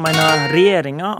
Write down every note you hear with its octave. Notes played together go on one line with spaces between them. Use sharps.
F5
F#4
F5
A#4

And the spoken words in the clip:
mener regjeringa